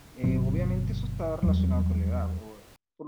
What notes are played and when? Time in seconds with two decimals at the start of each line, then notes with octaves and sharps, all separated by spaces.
0.24 G1 B2 F#3 C4
1.43 E2 F#3 G3